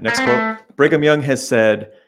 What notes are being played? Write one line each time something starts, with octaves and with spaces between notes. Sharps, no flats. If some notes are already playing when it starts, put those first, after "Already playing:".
A#3
C4
A3